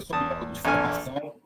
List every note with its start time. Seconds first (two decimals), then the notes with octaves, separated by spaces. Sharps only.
0.13 E2 A5 D#6
0.65 A#1 E2 A4 G#5 F6